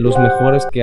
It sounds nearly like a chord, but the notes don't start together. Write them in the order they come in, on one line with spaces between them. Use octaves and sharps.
G4 C5 F#5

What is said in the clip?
los mejores que